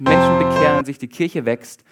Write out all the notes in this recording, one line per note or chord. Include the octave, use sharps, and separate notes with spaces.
F2 C3 F3 C4 C5
C5